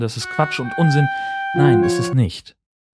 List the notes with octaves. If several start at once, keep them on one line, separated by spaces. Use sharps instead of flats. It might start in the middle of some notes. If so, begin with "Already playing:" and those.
F#4
G5
F3 F4 F#5
C#5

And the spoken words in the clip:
das ist Quatsch und Unsinn. Nein, ist es nicht.